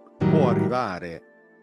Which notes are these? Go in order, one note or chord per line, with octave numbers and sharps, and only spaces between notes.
F#2 A2 D#3 F#3 G3